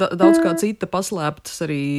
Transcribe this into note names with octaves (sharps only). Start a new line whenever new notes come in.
E4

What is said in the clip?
daudz kā cita paslēptas, arī